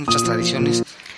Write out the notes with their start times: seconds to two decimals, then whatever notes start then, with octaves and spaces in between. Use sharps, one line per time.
0.08 A#2 D#6
0.24 F3
0.41 F3
0.59 A#2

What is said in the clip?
Muchas tradiciones